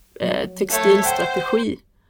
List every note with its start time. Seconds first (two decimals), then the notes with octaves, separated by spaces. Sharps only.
0.23 F#3
0.69 A3 C#5
1.05 C5 F#5 G5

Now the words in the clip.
eh, textilstrategi.